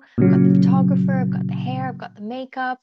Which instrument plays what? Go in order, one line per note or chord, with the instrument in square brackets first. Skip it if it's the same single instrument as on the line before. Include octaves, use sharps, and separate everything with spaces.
[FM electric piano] A#2 C#3 F#3